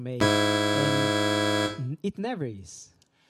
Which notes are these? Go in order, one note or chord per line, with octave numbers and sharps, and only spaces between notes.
G#2 E4 G#6